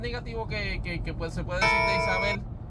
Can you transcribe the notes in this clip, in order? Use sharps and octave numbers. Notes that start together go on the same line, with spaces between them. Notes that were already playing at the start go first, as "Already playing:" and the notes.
E4 A4 A#4 C#7 D7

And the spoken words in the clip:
negativo que, se puede decir de Isabel,